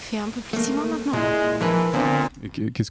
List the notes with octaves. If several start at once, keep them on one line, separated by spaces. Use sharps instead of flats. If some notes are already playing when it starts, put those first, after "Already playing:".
A3 A#3
A#2 G#3 E4
E3 F3 A#4 B4
A#2 D3 B3 C4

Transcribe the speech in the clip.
fait un peu plus de six mois maintenant. Qu'est-ce